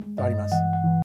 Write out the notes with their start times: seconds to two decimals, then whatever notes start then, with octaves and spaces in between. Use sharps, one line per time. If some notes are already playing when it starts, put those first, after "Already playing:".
Already playing: G#3
0.18 G2 D#5
0.52 E3 F#5
0.73 F#5
0.84 E3